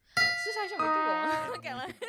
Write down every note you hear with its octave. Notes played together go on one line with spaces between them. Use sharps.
F5 B6
D#4 D#6